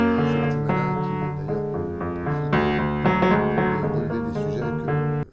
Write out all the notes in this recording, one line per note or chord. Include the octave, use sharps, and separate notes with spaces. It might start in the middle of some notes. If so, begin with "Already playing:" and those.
Already playing: F#2 A#3
D3
D3
D3 F#3
D3
D3
D3 G#3
F2
F2
D3
D2
D2
D2 F#3
F#3
D2 G#3
D3 F#3
D#2 G#3
D#2 A#3
D3 G#3
D#2 A#3
D3